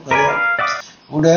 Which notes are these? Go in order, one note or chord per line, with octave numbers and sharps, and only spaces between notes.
A#4 B4 D5 G#5
F5
D5 E5 F#5 D6 D#6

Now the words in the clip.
ਕਰਿਆ। ਉੜੇ